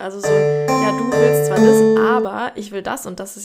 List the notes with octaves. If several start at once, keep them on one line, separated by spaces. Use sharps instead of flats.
D3
C4
D3
A3